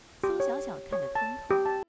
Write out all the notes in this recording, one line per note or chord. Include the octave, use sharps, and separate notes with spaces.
G4
C#5
C#5
A5
G4
A5